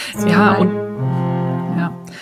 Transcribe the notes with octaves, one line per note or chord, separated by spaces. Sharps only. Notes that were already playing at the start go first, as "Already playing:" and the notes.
A2 G#3
C3 F3